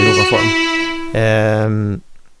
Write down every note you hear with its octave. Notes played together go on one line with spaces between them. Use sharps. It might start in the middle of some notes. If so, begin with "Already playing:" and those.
Already playing: F#4
E4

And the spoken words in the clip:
i någon form. Ehm,